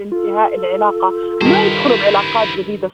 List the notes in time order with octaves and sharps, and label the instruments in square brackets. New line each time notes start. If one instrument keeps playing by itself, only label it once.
[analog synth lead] F4 [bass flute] A4
[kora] G2 D#3 [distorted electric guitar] E4 C5